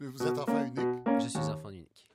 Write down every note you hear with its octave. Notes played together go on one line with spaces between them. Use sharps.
B2
A#3 C#4
B2
A#3 C#4
D#2